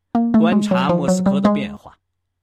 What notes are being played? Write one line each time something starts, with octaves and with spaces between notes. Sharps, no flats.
A#3
A3
G#3
F#3
F3
F#3
G3
G#3